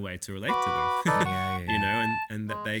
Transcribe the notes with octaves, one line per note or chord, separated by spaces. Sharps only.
F#4 B4 B5 D6
D#4 A4 B4 D5
F#5 C#6
A5
G#3